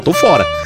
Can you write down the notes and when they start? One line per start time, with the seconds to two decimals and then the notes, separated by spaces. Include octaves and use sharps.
0.13 D5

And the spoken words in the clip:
tô fora.